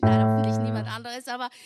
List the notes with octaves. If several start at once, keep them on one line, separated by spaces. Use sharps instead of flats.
A2